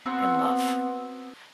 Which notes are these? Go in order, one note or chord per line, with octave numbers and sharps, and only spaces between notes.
B3 C4 F#4